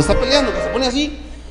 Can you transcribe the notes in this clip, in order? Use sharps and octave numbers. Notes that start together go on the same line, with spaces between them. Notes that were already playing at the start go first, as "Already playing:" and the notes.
Already playing: C2 C3 D#3 A4 A#4
C5
D#5
D5
D#5